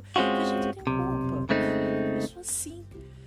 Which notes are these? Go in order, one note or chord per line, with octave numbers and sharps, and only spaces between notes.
G#3 C4 C#4 F4 F#4
B1 C3
C#3 G#3 A3 C4 D4 D#4